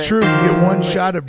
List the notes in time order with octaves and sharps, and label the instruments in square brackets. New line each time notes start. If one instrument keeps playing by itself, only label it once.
[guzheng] D#3 F4 C5 [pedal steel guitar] F3 F#3 D6